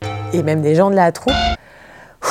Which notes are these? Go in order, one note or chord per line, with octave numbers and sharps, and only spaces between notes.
G#2 A4 G5
G1 D2 F5 F#5 F#6